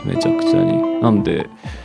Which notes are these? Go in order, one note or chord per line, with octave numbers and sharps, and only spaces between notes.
E4